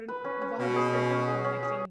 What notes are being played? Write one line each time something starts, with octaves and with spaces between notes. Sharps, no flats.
B4
C#4
C#4
B2 C#4
G#4
C#4
C#4
G#4
C#4
G#4